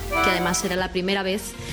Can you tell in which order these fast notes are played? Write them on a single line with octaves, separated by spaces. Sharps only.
D5 E4 F#5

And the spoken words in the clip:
que además será la primera vez